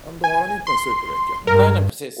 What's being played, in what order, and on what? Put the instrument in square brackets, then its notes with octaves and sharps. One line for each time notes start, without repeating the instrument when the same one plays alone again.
[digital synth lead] G#5
C6
[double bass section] G2 [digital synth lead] A#4